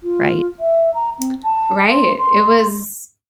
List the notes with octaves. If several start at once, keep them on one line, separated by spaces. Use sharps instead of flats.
F4
E5
A#5
C4
A5
C6
C6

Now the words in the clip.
right? Right. It was